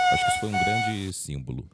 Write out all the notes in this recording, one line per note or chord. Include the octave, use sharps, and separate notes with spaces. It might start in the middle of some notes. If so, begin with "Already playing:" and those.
Already playing: F#5
F#5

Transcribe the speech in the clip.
Acho que isso foi um grande símbolo.